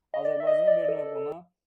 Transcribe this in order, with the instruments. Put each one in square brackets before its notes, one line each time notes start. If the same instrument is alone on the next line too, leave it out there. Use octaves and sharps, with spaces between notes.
[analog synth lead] D#5
D5
E5
D#5
D5
A4